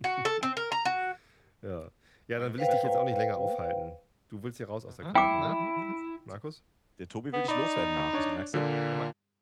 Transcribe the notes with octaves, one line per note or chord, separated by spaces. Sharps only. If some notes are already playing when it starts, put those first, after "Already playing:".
F#4
A4
C4
A#4
A#5
F#4
B4 C5 F5 G5
E4 G5 D6
B3
D#4 D5 B5
D4 C#5 D5
A#2 D3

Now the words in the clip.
ja. ja, dann will ich dich jetzt auch nicht länger aufhalten. Du willst hier raus aus der Kneipe, ne? Markus? Der Tobi will dich loswerden, Markus, merkst du? Ich höre mal.